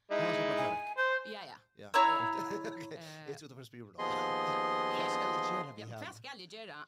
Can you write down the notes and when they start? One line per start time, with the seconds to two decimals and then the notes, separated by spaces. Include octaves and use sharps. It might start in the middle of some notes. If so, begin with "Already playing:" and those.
0.11 G#3 D#4 E4
0.58 G#5
0.98 C5 G6
1.94 E4 C#5 A#5 E6
3.98 D#2 F3 B3 G#4 D#5 C6